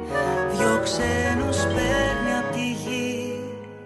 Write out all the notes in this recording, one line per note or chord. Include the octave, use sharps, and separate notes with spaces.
C#3 D5
F#3
C#5
C#3
A2 B4
G3
E3
A2
A2 C#5
G3
E3 C#5
A2
G3 C#5
C#3
G3
C#3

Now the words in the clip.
Δυο ξένους παίρνει απ' τη γη